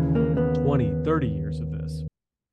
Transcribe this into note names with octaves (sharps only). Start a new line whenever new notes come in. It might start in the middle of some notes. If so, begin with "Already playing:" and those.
Already playing: D#2 C#3 E3
A#3
B3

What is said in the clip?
20 30 years of this.